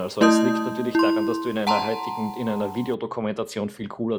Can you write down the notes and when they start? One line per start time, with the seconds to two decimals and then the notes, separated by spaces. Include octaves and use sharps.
0.21 A3 E4 D#5 A5 D#6 G6
0.95 E4 C6
1.67 F#5 A5 A#5 C6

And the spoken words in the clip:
Also es liegt natürlich daran, dass du in einer heutigen, in einer Videodokumentation viel cooler